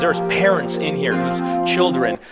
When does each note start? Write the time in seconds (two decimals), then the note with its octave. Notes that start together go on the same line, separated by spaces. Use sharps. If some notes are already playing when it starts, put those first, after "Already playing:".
Already playing: F3 A#3 G4
1.10 F3 C4 F4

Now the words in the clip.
There's parents in here whose children